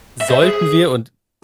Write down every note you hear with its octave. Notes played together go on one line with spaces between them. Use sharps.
E5
C5
E5
G#4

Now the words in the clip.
sollten wir, und